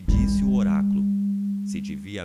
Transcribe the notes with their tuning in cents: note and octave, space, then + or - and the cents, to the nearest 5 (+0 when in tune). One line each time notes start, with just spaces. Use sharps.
G3 +35